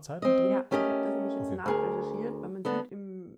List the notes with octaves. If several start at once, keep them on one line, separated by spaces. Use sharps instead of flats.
C4 D#5
A3 C#4 G4 A#4 C#5 D#5
D2 G#4 A#4
D3 B3 A4